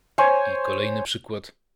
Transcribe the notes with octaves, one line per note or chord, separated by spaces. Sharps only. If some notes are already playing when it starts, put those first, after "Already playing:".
C5 C#5 G#5